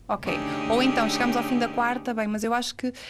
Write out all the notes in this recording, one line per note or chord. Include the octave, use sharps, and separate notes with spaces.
D3 A3 C#4 D#4 G4 G#4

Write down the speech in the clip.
Ok. Ou então chegamos ao fim da quarta, bem, mas eu acho que